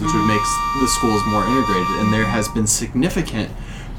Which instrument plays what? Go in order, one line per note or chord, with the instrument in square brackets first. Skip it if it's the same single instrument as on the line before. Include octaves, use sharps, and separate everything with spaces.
[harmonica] A#5 D6